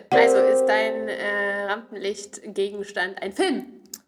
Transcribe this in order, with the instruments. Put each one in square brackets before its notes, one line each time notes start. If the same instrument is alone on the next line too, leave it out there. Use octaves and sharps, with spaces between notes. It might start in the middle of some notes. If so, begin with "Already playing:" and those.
[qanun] C4 G4 [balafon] A#4 D5 F#5